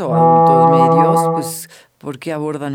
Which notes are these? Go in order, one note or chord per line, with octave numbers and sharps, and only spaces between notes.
E3